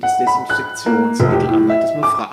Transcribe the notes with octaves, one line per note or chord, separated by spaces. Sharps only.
F#5
B5
F#6
A#3
F1
G4
A2
E5
D6